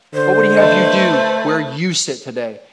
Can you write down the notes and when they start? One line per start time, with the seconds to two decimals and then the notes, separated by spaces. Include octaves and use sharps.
0.14 D3 C5
0.57 A3 B4 D#5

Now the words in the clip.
What would He have you do where you sit today?